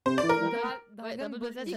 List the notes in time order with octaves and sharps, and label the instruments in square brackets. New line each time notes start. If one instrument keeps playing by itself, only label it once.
[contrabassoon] C3 [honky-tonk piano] C5
[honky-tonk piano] D5
[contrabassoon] E3
[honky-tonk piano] A#4
[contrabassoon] E3